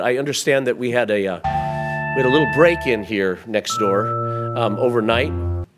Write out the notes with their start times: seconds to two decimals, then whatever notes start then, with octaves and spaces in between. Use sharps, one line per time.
1.44 D2 F3 E5 G5 A5
3.70 A#2 E6
5.08 F2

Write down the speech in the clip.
I understand that we had a, uh, we had a little break in here next door um, overnight.